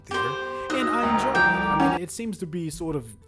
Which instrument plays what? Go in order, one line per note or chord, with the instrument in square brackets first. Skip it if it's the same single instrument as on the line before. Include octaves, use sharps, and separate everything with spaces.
[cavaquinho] G4 C5
[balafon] D#4 F#4 [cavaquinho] D#5 [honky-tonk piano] E6 F#6
[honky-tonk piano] D2 [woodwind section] A#4 G5 A#5
[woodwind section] C2 A#5 D6 [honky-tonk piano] F3 [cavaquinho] G5
[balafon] A4
[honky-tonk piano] C#4 [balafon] F#5